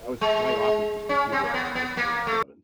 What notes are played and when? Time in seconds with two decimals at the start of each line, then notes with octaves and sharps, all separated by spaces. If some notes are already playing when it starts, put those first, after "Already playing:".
0.21 G#3
1.09 C#4
1.32 C4
1.44 A#3
1.54 B3
1.75 B3
1.97 A#3
2.27 A3